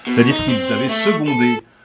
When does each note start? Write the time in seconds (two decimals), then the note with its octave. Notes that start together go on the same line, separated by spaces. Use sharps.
0.07 B2
0.30 D#4
0.48 C4
0.89 A3
1.28 A4